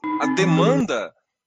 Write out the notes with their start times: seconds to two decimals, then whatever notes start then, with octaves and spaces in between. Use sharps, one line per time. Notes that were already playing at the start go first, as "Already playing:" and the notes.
0.04 D#4
0.22 C4
0.39 E3
0.57 G#4